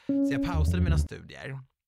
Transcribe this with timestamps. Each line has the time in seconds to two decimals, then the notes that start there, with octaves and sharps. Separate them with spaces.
0.09 C#4
0.54 D#2
0.68 F2
0.88 D2